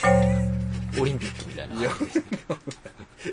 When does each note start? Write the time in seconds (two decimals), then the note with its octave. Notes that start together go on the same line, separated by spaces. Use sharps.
0.03 D2 A#2 F#3 C5 C#5 G5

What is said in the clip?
オリンピックみたいな。